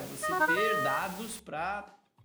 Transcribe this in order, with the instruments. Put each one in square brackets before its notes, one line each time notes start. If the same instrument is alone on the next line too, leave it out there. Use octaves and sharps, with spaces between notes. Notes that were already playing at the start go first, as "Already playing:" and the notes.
[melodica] D#5
F#4
D#4
B4
D#5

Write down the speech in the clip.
Você ter dados para